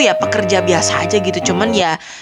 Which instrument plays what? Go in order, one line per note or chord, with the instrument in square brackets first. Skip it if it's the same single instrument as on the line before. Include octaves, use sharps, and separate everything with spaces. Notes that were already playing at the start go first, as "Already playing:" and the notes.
Already playing: [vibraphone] D#5
[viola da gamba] G2
[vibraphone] F5
[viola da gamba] F2 [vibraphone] G5
[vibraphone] C#5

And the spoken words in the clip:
Ya pekerja biasa aja gitu. Cuman ya